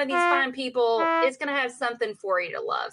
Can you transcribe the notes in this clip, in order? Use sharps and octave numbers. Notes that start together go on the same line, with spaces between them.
F4
E4